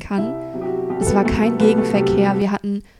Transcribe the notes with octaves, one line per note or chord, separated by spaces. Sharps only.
C2 E4 E5
C3 F#3
G4
F#4
C2 G4
A4
B3 B4
C3 F#3 A3 A4
C2 B3 B4
A3 A4
C3 F#3 G4